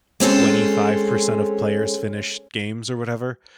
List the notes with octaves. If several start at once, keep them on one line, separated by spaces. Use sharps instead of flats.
G#3 C4 C#4 A4